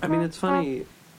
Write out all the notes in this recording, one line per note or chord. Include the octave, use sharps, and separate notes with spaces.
D#4
C#4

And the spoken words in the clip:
I mean, it's funny